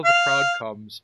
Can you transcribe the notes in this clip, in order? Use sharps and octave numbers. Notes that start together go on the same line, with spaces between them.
F5